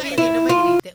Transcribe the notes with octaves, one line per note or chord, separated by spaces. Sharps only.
E4
F4